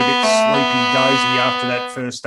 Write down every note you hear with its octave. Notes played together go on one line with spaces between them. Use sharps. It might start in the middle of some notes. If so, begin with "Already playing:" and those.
Already playing: B3
A3
B3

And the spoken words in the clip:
a bit sleepy dozy after that first